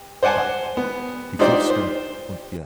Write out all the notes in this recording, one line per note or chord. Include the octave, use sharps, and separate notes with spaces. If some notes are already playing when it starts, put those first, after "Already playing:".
C5 D5 F#5 G#5 A5
B3
D4 D#4 F4 G4 C5 D5
C5